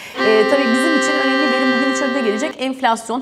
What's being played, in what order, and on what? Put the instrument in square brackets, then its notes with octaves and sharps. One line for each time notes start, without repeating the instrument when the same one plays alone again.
[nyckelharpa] C4 G4